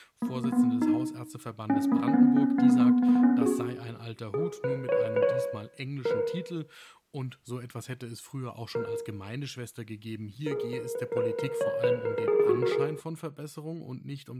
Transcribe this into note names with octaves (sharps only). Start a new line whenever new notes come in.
A#3
A#3
B3
D#4
C#4
A#3
C#4
B3
C#4
B3
A#3
B3
B3
A#3
B3
C#4
G#4
F#4
G#4
B4
C#5
B4
B4
C#5
A#4
B4
A#4
A#4
G#4
A#4
B4
A#4
B4
A#4
C#5
B4
A#4
A#4
G#4
G#4
F#4
A#4
G#4